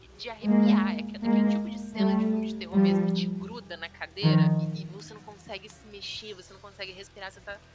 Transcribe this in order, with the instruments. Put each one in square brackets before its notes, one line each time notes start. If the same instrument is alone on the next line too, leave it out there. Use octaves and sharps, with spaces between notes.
[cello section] G#3 A#3
G#3 A#3
G3 A3
F3 G3
D#3 F3